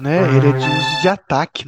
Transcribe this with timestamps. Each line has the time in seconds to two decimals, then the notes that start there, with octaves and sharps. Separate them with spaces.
0.17 C3
0.62 A5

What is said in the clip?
né? Ele é de uso de ataque,